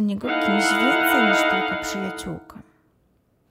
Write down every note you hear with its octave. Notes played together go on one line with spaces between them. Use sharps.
D#4 E4 A4 D#5 F5 F#5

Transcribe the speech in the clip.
niego kimś więcej niż tylko przyjaciółką.